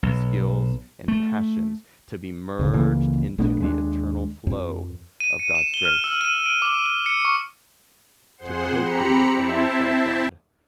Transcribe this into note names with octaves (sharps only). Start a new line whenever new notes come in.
B1
A3
D1 C#3
C#2 C#3 E3 A#3
A#1 A3 B3 D4
D#2 G#3 D4
F2
D#7
C#7
E7
G7
F6
E6
D#7
D7
D6
G7
C#7
C#6
F2 G#4 C5 F#5 C6
C4 G4 A#5 B5 C#7
C4 E4 C5 E5 A5